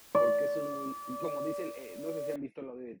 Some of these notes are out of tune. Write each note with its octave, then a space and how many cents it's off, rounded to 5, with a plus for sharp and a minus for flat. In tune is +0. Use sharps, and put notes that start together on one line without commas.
D5 -25